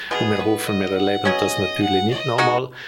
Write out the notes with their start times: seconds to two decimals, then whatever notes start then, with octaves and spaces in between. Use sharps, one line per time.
0.11 B2 G#3 B3 G#4
0.39 B4
0.67 D#5
0.96 F#5
1.25 B2 F#3 C#4 G#4 D#5
1.82 F#5
2.10 D#5
2.38 G#3 D#4 F#4